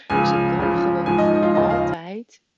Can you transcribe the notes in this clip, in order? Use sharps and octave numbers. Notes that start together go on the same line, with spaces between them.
C#2 C#3 F3 G#5
C#2 C#3 F3
G#2 F3 G#5
D#5
D#4
F4
D#2 C#3 F3 D#5
F5